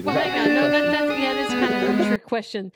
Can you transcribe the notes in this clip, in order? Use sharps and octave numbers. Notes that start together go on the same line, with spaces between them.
F#4
G#4
F#4
D4
G#4
B3
G#3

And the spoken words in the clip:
Is well, that hang on. trick No, that that's yeah, that's kind of a trick question.